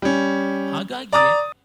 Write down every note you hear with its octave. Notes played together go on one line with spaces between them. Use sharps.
G3 C#4
D5 A#5 D6 D#6 A6